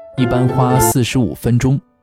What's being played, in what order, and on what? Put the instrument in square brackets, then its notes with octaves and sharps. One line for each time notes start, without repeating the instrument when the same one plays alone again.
[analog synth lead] B2 [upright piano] F4
[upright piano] G4
[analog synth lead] C3 [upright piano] A4
[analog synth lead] B2 [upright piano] A4
[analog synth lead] A2 [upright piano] A4
[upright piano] F4